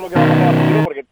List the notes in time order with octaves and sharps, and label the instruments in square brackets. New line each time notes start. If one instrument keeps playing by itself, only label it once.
[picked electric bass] B2 D#3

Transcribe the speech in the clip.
lo que va a pasar a futuro porque